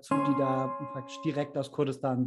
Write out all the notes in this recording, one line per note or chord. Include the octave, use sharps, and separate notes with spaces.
C#4 C6